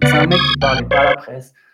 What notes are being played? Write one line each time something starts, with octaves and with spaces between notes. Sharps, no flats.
D2 C#3 B3 B4 D5 F#5
C#6 D#6 G#6
A#1 G5 F#6
C5 C#5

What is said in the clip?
C'est un mec qui parlait pas à la presse,